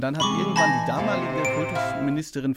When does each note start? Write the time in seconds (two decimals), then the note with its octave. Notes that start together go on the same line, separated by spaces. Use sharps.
0.20 C3 E3 G#3 B5 C#6 D6
0.56 D#4 G#5 A5 B5 A#6
0.97 C3 A3 A#3 C5 F5
1.45 A2 D7
1.75 E4 F5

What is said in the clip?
dann hat irgendwann die damalige Kultusministerin